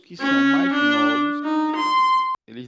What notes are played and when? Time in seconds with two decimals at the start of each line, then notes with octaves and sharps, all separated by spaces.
0.20 C#4
0.73 D4
1.43 D#4
1.76 C6